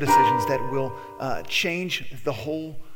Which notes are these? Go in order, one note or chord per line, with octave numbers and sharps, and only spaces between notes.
D4 G4 A#4 B4